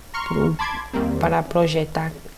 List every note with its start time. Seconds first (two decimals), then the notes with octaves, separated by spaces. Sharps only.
0.14 A#5 C6 C#6 F6
0.59 A5 B5 C6 D6 G#6
0.93 E2 D#3 G3 A#3 C4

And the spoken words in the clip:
para projetar